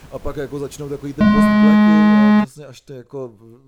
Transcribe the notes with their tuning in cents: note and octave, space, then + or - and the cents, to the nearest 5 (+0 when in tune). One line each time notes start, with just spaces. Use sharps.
G#3 +25